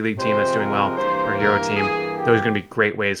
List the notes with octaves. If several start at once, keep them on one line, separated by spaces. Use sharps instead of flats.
C3 F3 G#3 C4 C5
A#4
G2 E3 A#3 C5
A#4
G2 E3 A#3 G#4
G4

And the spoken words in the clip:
League team that's doing well or Euro team, those are going to be great ways